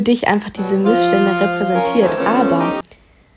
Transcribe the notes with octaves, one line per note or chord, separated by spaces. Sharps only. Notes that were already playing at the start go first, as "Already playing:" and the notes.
B2 F#3 G3
F3 F4
C#4 A#4
D#3 E3 G#3 A3 C4
D3 E3 F3 A3 B3 C#4
D#4 G4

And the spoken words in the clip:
dich einfach diese Missstände repräsentiert, aber